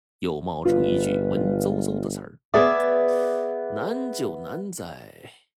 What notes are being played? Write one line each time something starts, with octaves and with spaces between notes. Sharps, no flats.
G1 F4 B4
B3 G#4 D5 E5